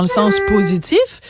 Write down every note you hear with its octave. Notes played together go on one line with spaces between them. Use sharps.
B4
A#4
G4